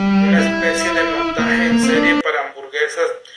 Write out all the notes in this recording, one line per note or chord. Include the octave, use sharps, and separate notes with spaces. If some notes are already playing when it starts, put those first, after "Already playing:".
Already playing: G3
E4
A#3
A#3
C4
D4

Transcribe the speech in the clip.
una especie de montaje en serie para hamburguesas.